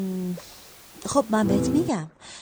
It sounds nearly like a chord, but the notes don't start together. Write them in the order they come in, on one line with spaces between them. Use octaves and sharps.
A2 E2 C3